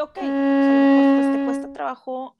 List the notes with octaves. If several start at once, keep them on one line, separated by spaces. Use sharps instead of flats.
C#4